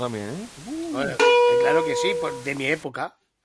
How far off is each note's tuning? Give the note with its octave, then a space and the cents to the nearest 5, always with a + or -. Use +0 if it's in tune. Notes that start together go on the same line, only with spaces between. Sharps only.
B4 -35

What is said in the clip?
también, ¿eh? Uh, Bueno, claro que sí, por- de mi época.